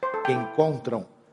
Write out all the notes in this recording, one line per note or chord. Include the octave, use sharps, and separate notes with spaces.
C5
A4
G5
E4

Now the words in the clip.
que encontram